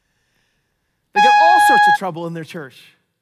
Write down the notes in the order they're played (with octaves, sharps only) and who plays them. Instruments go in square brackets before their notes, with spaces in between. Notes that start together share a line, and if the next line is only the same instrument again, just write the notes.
[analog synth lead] G#5